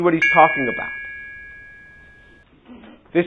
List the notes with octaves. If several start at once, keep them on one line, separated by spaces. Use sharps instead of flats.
G#6 C#7 D7 F7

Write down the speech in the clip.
what he's talking about. This